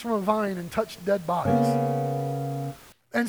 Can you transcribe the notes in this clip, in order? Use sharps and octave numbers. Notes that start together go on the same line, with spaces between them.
C#3 A#3 B3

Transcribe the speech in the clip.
from a vine and touched dead bodies. And